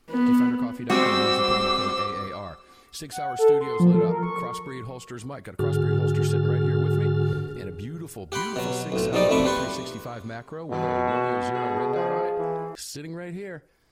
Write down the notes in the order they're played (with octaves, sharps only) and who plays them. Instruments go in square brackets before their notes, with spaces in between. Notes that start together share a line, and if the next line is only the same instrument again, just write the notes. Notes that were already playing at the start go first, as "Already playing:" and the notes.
[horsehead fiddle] B3
[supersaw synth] G3 G#3 C4 [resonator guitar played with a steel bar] F#4 [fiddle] C5 E6 [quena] D6
[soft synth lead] F#5
A4
C6
F3
A4
A#4
C#6
[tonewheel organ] G#2 D3 F#4 G#4 F6 A6
[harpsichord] G4 F#5 G5 B5 C6
B2 F#3
B1 A2
B1 F3 G3 D#4 D5 D6
B1 F2 A3 B5 C#6 D6
G4 B4 C6 C#6
[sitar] G#2 D#3 [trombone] B2
[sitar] F#3 F#4
A3 G#4
[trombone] F3 [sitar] G#4
[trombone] E3